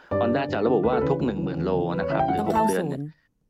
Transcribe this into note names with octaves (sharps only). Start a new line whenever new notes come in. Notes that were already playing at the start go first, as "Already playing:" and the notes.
G2 D5
D3
G2
D3
D2 B4
A4
C#3 E3 B4
D2
C#3 E3
E2
C#3
E3
E2 B4
C#5
C#3 E3 E5
G5
F#2 F#5
E3 E5
A5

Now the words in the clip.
Honda จะระบุว่าทุกหนึ่งหมื่นโลนะครับ หรือต้องหกเข้าเดือนศูเนี่ยนย์